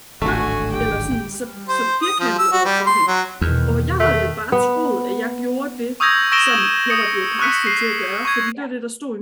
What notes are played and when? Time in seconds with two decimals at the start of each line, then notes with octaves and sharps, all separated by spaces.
0.22 D1 G#1 D3 A3 F#4 G#5
0.71 G4 G5
1.69 C5
2.02 D#6
2.20 F3
2.39 E6
2.53 F#4
2.65 G3
2.87 C6
3.08 F#3
3.41 E2 B2 D#3
4.00 D#3 A3
4.52 B3
6.00 C#6 D#6 E6 G6 G#6 A#6
6.32 C#6 E6 A#6 D7 E7 G7
6.90 D#6 C#7
7.39 C#6 E6 F#6 B6 C#7
7.67 C7
8.25 C#6 G#6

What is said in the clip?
kold, eller sådan hmm. så, så firkantet over for hende. Og jeg havde jo bare troet, at jeg gjorde det, som jeg var blevet kastet til at gøre, fordi det er det, der stod i